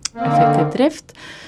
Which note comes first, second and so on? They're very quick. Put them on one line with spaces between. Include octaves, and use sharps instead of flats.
A#3 C4 D3 D#3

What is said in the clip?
effektiv drift.